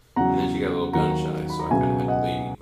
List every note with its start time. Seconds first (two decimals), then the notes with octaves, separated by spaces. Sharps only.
0.16 E2 C#3 F#3 F#5 A#5
0.93 D#2 D#3 F#3 F#5 A#5
1.50 B5
1.60 A#5
1.70 C#2 B2 F#3 E5 G#5
2.08 D#5 F#5